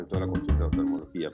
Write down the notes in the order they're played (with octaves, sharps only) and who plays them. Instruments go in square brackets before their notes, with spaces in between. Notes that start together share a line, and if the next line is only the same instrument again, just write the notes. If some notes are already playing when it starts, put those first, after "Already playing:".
[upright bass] F#2
D4
D2
C#4